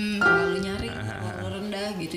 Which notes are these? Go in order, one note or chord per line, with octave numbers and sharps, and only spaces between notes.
G4 F6